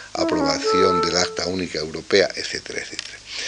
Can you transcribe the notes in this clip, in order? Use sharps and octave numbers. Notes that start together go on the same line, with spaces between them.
E4
D#4
C#4
A4